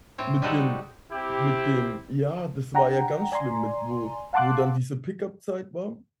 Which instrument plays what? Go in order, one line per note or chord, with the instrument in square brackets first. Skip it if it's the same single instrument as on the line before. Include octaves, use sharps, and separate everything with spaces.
[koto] A2 C4 C#5
G3 G#3 D#4 F#4 G4 A4
[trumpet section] C4 E4 G4
[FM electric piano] D4 F#5 G5 A#5
D5 G#5 A#5 C6
F5 F#5 A5 C6 D6 F#6